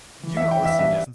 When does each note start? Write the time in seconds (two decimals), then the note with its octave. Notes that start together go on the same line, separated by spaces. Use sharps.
0.23 E3
0.37 E5
0.42 E3
0.51 G5
0.60 E3
0.65 E5
0.79 G2 E5